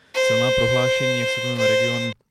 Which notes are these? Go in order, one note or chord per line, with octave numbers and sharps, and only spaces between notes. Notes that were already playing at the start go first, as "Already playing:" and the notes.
C5
C5